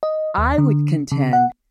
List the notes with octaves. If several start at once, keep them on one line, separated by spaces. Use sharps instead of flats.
D#5
D#2
D3
C#3
F#5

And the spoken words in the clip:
I would contend